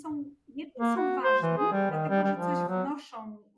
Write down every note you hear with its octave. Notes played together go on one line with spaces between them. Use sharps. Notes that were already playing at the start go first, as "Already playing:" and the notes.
A#3
F#4
C5
E3
G#4
G3
D#3
G3
G3
F3
F#3